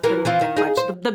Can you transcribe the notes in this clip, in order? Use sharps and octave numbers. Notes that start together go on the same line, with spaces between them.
E3 A#4
E3 C4 F4
D#3
D#4 G#4
C5